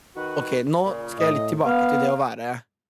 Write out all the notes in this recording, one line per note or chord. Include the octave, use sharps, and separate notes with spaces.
D#3 F#4 B4
A#2 C#3
A2 D#5
B3 F5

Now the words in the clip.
Ok, nå skal jeg litt tilbake til det å være